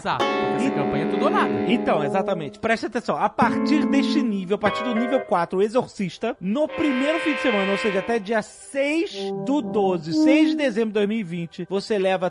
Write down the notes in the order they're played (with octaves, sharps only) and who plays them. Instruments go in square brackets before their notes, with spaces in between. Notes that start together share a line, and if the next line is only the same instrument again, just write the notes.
[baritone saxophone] D2 [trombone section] G#3 [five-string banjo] C#4 A4 [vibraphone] E4 G4 F#5
[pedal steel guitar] A3 C4 C#4
G4 B4 C#5 D#5 C#6
G4 B4 C5 D#5 F5
[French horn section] D3 F#3 D#4 C5
[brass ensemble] G3
G1 C#2 G3
D#4